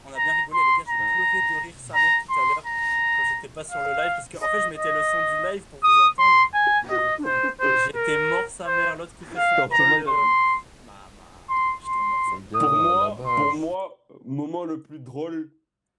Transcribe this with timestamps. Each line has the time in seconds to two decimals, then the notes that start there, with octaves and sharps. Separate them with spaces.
0.17 A#5
0.53 C6
0.89 A#5
1.95 A#5
2.30 C6
2.66 A#5
3.71 F5
4.42 D#5
4.77 D#5
5.84 D#6
6.19 C6
6.54 G#5
6.90 D#5
7.25 C5
7.60 C5
7.96 A#4
8.66 C5
9.37 F5
9.72 A#5
10.08 C6
11.49 C6
11.85 C6
12.56 D#6
13.27 C6